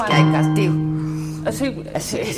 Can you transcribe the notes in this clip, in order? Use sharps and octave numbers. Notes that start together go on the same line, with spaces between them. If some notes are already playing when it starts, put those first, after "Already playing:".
D#3 C6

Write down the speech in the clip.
que hay castigo. Sí, si,